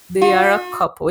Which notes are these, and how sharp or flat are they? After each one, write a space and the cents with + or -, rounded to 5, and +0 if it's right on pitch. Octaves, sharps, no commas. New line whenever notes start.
F#4 -45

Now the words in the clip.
They are a couple.